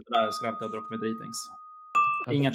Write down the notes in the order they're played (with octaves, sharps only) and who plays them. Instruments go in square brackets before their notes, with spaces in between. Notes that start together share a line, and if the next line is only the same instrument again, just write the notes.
[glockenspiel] D#6
[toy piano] D6 [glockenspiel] E7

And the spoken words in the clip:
til deg og skrev til hadde drukket meg dritings. Ingen